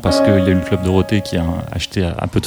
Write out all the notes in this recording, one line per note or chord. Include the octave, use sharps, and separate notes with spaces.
C#4 D#5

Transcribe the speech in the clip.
parce qu'il y a eu le club Dorothée qui a acheté à, à peu de